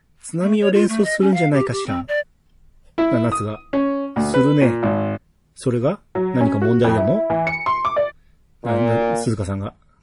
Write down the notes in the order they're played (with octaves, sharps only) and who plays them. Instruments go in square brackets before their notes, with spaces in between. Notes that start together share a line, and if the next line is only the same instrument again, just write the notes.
[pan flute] A3
C#5
F4
A3
D#5
C#4
F5
G4
G4
C4
D5
[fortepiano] E4
D#6
C#4
D2
B4
A#2
G#1
[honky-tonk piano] F#3
C#4
F#4
F2
E4
E3
C#7
C6
D6
D5
[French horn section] A#2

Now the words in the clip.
津波を連想するんじゃないかしら。な、夏が。するね。それが何か問題でも？な、な、鈴鹿さんが。